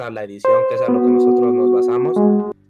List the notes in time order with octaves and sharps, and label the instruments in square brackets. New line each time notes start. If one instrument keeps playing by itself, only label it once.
[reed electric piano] C5
[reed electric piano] B3 [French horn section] F#4
[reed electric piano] G#3